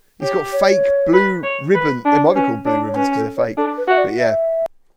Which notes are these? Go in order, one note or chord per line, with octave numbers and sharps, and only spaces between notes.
G4 C#5
C#5
B4
C#5
B4
D4
C#5
C#4 B4
D4 C#5
C#5
C#4 B4
A4
C#5
D4 A4
B4
F#4 E5
D5
E5